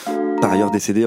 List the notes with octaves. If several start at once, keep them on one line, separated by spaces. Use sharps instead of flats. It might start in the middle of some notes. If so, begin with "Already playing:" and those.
A3 D4 F#4 A4 F5
A#5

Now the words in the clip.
par ailleurs décédé.